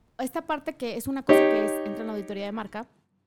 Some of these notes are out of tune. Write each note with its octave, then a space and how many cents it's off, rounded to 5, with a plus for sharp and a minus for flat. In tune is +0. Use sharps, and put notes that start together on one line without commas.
D#4 +0 G4 +0 C#5 -10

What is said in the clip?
esta parte que es una cosa que es, entra en la auditoría de marca,